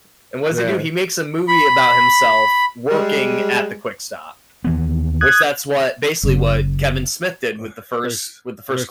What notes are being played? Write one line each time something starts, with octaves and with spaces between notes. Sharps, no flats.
B5
G3 G#3
D#2 E3 B3
D#6 F#6 G#6
F#1 C#3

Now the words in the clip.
And what does he do? He makes a movie about himself working at the Quick Stop, which that's what basically what Kevin Smith did with the first with the first first